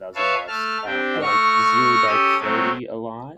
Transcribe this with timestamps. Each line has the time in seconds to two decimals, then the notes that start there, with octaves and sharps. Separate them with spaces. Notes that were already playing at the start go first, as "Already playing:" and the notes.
0.15 B4 C#5 E5 F5 A5
0.47 A3 A5 F6
0.85 C4 D4 G4
1.21 A3 C#6 F6 A#6
2.06 C#4 G4 A4 D#6
2.39 F#3 G#3 A3 C4